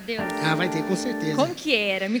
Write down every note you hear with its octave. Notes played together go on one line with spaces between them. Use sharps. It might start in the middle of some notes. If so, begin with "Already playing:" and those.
A3 D4 G4 A#4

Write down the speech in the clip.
Deus, Ah, vai ter, com certeza. como que era? Me